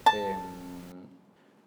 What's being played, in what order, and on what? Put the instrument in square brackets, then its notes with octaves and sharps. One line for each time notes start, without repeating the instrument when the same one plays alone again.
[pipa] A5